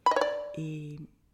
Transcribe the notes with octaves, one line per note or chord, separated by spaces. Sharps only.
B5
D#5
C#5
D5